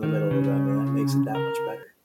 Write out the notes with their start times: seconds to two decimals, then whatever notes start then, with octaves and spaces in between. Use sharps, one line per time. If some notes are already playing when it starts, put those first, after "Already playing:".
0.03 D#3
0.31 C#3
1.35 A#4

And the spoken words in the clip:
the middle of them, and that makes it that much better.